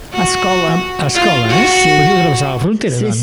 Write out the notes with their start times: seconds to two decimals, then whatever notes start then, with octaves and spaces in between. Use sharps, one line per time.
0.14 F#4
1.14 F4
1.48 F#4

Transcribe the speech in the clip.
a escola... a, a escola, eh? Sí. Podíeu travessar la frontera, Sí, doncs.